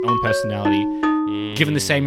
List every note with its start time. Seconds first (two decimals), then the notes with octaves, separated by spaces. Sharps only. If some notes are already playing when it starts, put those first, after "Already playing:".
Already playing: F#4
0.08 C#6
0.27 C#5
0.65 D#4
1.03 D#4 D#6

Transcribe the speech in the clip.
own personality. Given the same mm.